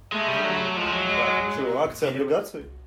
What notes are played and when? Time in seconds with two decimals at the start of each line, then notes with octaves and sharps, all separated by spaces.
0.12 G#3 A3
0.28 G3
0.44 F#3
0.77 F3 G#3
0.93 F#3
1.09 G#3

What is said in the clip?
Ну, да, там... Что, акции, облигации?